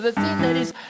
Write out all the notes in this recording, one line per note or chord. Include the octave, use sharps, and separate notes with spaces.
G2
E3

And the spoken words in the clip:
the thing that is